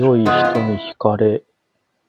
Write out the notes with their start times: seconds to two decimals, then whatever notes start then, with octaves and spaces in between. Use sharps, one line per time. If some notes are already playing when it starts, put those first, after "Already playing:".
Already playing: E4
0.25 G#2 F3 G#3 B3
0.44 F4
0.55 E4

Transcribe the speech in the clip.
強い人に惹かれ、